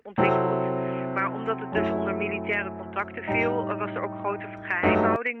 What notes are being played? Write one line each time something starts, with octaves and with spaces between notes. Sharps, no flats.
C3 F#3 C4 E4 A4
F#2 F#3 A3 E4
A2 G3 D#4
G2 F#3 A3 D#4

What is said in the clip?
ontwikkeld. Maar omdat het dus onder militaire contacten viel, eh, was er ook grote geheimhouding